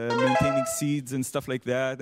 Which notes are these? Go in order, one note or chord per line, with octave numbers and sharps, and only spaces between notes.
A#4
C5
G#5
E5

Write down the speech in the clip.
maintaining seeds and stuff like that.